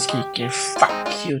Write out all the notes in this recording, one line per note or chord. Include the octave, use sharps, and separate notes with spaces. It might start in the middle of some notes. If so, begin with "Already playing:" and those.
Already playing: G4
G#3
G4
F4
G#3 C4 D#4
D4 F4